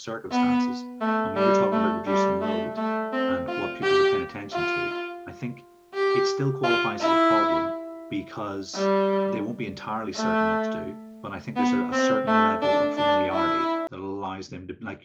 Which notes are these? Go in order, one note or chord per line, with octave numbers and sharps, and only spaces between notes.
B3
A3
G3
A3
G3
A3
A3
C4
F4
G4
F4
G4
F4
E4
G3
A3
B3
C4
A3
D4
D4
E4